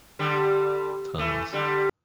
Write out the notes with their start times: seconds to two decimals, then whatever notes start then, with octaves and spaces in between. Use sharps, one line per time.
0.19 D3 G3
1.18 E3 A3
1.53 D3 G3